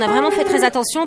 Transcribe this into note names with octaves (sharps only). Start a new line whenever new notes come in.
G#4
G4
F#4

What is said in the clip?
a vraiment fait très attention.